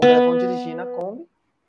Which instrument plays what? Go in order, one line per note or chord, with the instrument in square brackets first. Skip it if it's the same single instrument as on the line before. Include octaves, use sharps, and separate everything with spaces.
[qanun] B3